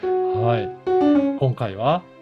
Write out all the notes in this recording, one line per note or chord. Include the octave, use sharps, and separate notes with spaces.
F#4
F#4
D4
C#4